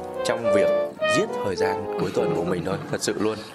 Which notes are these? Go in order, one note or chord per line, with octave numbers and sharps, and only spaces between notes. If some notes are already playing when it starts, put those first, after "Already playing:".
Already playing: D#3 F#3 B3
C5
D3 F3 A3 D4 D5
F#2 D3 F#3 A#3 D#5
B4
B2 G#3 C4 D#4 A4
G#4
B2 G3 C4 D#4 G#4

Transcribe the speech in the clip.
trong việc giết thời gian cuối tuần của mình thôi thật sự luôn.